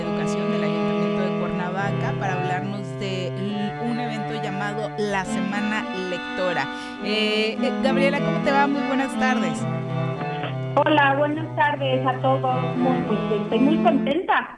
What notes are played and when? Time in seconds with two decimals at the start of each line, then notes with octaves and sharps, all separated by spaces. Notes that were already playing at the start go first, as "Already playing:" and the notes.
Already playing: E3 G#3
1.76 C3 E3
2.20 D3
2.63 C3
3.51 D3
5.23 A3 C4
5.52 B3 D4
5.81 B3 D4
6.97 G#3 B3
7.56 G#3 B3
7.84 F3 A3
8.13 E3 G#3
8.41 G#3 B3
8.71 B3 D4
9.14 A3 C4
9.57 C3 E3
9.86 C3 E3
10.15 D3
10.44 C3
10.87 C3
11.32 B2
11.75 C3
12.18 C3
12.47 C3 E3
12.76 D3 F3
13.05 E3 G#3
13.48 F3 A3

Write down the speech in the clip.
Educación del Ayuntamiento de Cuernavaca, para hablarnos de un evento llamado La Semana Lectora. Eh, eh, Gabriela, ¿cómo te va? Muy buenas tardes. Hola, buenas tardes a todos. Muy, pues estoy muy contenta